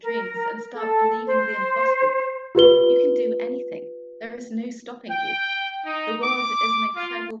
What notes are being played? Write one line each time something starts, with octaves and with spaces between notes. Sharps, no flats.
A#4
A4
C5
F4 G4 B4 G7
G5
D#4
D6
F4